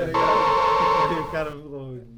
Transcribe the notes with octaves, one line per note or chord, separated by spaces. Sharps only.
A4 A#4 C5 C#5